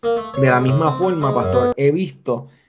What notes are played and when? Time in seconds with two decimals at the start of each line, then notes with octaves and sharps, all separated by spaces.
0.03 A#3
0.17 A3
0.34 C#5
0.49 G#3
0.68 A2
0.86 C4
1.02 G3
1.22 G#3
1.41 F#2
1.53 B3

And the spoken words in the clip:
de la misma forma, pastor, he visto